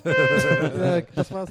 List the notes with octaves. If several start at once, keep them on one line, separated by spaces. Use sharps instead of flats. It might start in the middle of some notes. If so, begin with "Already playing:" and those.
C5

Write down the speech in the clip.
das war's.